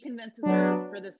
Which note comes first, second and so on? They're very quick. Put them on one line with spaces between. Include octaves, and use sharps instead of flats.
D4 F#3 B3